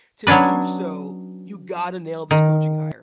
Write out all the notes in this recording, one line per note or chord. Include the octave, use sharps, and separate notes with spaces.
F#3 B3 C#4 D4 B4
D#3